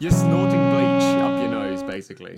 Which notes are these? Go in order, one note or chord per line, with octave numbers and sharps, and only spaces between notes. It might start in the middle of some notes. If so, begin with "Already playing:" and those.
B2 E3 F#3 C#4